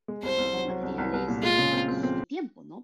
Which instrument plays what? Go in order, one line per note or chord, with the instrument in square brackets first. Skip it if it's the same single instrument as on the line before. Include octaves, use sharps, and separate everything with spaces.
[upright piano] G#3
[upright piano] C2 [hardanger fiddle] C5
[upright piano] C2
F#3
F#3
C2
C2
C2
A#2
[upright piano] G#3 [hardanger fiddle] F4
[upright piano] C#3
C4
C4
C4